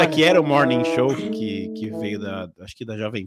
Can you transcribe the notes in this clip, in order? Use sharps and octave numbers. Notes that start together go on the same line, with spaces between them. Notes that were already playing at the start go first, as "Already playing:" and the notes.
Already playing: D#4
E3
E3
G#3
A3
E3